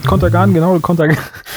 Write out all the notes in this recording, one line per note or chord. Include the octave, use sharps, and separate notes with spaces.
C3
F2
C#3
E2
A2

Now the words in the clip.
Kontergan, genau, Kontergan.